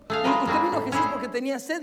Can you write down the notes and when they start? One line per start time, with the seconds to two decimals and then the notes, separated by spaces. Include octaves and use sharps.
0.10 A3 G#4 F5
0.24 G#3 F4 G4 A#4 B4 D#5
0.46 G3 G#3 A#3 C4 D4
0.72 A2
0.92 C#4 D4 E4 G#4 C5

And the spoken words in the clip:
usted vino a Jesús porque tenía sed.